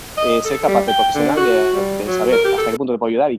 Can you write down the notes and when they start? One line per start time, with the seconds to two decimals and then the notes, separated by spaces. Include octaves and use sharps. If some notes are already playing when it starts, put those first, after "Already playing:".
0.17 D#5
0.45 A4
0.67 G3
0.88 G5
1.15 D3
1.37 F#4
1.74 G3
2.07 F#3
2.32 A#4
2.44 G4
2.58 A4